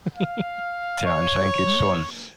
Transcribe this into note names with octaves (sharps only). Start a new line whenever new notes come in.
F5
C#5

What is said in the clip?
Tja, anscheinend geht's schon.